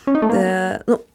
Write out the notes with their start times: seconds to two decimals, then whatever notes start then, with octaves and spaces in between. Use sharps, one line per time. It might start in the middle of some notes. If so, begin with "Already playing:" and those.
0.07 C#4
0.15 D#4
0.22 A3
0.30 A#3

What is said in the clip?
E, nu,